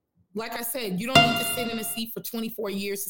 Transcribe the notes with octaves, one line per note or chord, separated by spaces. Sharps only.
F5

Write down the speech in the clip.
like I said, you don't need to sit in a seat for 24 years to